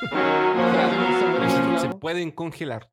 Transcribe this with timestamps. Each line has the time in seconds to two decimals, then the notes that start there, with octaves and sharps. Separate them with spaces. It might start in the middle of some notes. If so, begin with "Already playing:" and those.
Already playing: F5
0.12 D#3 F#3 C#4
0.53 F3 A#3 C#4 F#5
0.94 F#3 B3 F5
1.36 F3 A#3 C#4